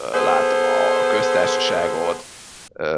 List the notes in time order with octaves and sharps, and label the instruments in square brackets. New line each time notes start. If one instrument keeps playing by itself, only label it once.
[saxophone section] B3 G#4 A4 C5